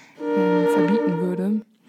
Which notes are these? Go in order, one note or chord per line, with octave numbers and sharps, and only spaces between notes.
D4 A#4